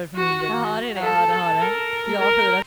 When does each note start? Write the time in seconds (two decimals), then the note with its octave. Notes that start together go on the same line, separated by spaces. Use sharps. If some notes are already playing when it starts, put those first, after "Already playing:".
0.16 F#4
1.03 A4
1.32 A4
1.61 A#4
2.19 A#4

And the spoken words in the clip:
det för min del Ja, har det det? Ja det har det. Gud, Jag har firat